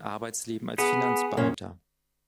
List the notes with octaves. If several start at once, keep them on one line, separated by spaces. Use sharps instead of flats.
B3 G#4
A#2 C#4